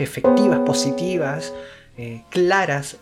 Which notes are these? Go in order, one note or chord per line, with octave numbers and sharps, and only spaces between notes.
B3 G#4 C5 C#5 G5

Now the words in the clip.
efectivas, positivas, eh, claras